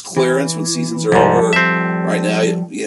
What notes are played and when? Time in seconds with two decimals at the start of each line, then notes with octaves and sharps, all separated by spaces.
0.17 E3
1.12 C2 G#2 F3 G3 A4
1.53 C4 E5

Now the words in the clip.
clearance when seasons are over. Right now, you,